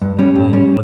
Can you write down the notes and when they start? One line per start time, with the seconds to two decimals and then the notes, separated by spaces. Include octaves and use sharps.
0.02 G2
0.19 G3 C#4
0.35 G2
0.53 G3 C#4